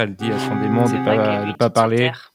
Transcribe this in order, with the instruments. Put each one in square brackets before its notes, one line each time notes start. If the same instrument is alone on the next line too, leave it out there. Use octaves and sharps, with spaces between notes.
[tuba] C3 [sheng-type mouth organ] G4 G#4 F#5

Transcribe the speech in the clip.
elle dit à son démon de pas, de pas parler.